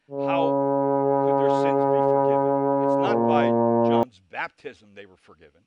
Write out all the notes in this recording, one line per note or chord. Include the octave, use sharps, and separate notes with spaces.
C#3
A#2